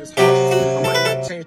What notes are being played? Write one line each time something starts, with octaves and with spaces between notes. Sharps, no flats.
C3 F#3 G4
F#4
A4
B4
A4